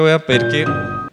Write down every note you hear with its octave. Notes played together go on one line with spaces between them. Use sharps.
A#2 G6
G1 D#6